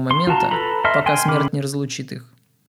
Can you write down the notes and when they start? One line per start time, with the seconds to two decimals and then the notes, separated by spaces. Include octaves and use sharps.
0.11 C6
0.27 F4 F#4 A5 A#5
0.51 A4 B4 A#5 B5
0.84 D#5 E5 A5 C6 F6
1.06 G5 G#5 C6
1.28 C#3 B5 D6 F6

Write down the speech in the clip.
момента, пока смерть не разлучит их.